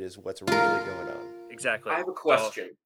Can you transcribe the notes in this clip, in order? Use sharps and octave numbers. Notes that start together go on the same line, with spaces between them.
F4 A#4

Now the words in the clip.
is what's really going on exactly. I have a So- question.